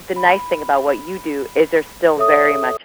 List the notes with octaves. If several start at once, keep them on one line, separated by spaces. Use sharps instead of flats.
B5
A4 C#5 E5 D#6